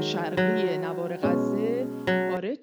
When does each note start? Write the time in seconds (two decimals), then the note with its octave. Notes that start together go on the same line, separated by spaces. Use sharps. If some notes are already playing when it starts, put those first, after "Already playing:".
Already playing: D#3 F#3 G#3
0.37 F#3
1.23 B2 G#3 C#4
2.07 F#3